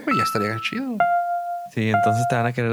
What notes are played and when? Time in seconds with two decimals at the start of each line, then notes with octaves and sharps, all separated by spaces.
0.11 E6
1.00 F5
1.94 F5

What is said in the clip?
güey, ya estaría chido. güey. Sí, entonces te van a querer